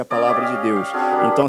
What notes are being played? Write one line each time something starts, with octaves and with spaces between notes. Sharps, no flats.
C#4 D5 D#5 G#5
C#4 G4 F5
F5
F5
C4 D4 F#4 G#4
G3 D4 A#4 B4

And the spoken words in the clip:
à palavra de Deus. Então,